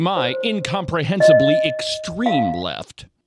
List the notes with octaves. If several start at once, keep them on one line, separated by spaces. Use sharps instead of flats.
C5
D#5
F5